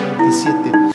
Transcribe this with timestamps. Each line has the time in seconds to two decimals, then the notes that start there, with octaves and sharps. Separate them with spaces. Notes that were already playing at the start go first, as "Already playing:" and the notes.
Already playing: C#3 G3 B3
0.19 E4
0.46 D#4
0.74 D#4